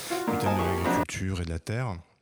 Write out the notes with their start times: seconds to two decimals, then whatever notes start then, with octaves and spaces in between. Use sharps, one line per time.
0.10 F4 F#4
0.27 A#2 D3 D4 A#4
0.45 C5 D#5 G#5 A5
0.59 A#3 G4 G#4 C#6
0.84 F2 C3 F3 F#3 D4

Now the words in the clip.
du thème de l'agriculture et de la terre.